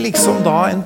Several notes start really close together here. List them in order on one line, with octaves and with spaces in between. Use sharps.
D#4 G#3 A#4 C4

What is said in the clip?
liksom da en